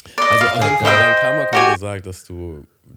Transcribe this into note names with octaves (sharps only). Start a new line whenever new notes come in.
D5 D#5
F5
G#4
C5 D#5 E5 G5
F#4 G4 G#5